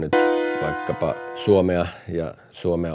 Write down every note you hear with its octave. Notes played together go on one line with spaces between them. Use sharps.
D#4 F4 B4 F#5